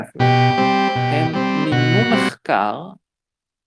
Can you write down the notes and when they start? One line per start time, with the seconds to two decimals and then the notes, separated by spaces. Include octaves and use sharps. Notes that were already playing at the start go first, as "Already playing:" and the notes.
0.19 B2 G4
0.58 G3 C4
0.96 B2
1.33 G3 C4
1.72 B2 F#4
2.10 G3 C4